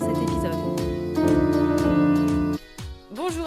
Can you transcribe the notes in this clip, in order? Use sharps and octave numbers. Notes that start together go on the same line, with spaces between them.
F2 D3 F3 A3 C4 E4
F2 D3 F3 A3 C4
D#4
F2 D3 F3 A3 C4 D4
D4
D#4
D4
F2 D3 F3 A3 C4 D4